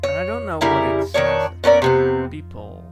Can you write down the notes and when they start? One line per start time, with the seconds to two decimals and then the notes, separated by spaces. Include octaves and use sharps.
0.03 C#5
0.61 C#3 G3 E4 A#4
1.14 D#3 A#3 D4 C#5
1.64 B3 C#4 A#4 D5
1.82 C3 B3 C4